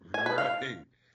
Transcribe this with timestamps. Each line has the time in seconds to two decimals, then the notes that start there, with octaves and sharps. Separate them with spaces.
0.14 G#5
0.26 B4
0.38 F5